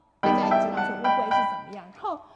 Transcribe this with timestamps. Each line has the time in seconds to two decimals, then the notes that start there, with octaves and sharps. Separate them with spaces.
0.23 E2 D#3 G3 G5 B5
0.43 A5
0.51 E5 G5
0.77 F#5 A5
1.04 G5 B5
1.31 G5 B5